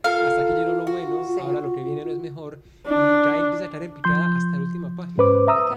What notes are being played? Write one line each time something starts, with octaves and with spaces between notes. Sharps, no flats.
F4 A4 A#4 F5
F#4
D4
F3 C6 G6
G#2 C#4 B4 C5 D6
E5 A#5 D#6 E6